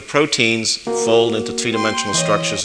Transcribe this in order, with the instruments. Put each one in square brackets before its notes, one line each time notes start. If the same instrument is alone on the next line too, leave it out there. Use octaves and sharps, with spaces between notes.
[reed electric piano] A#3 F#4
[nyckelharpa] G5 C6
[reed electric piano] E3 C#5 [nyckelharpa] D#5